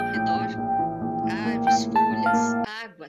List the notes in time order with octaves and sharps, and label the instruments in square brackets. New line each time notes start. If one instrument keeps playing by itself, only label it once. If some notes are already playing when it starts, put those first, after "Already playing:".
Already playing: [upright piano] A#1 [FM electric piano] G5
[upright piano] A2
A#1
A#1
E3
A#1
A2
A#3
[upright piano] A2 [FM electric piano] G5
[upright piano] A2
[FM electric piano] A5
[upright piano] A2
[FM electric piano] F5
[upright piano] A#3